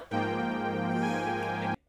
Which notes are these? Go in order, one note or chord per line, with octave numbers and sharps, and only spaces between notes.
G#2 F3 A#3 G5
G#5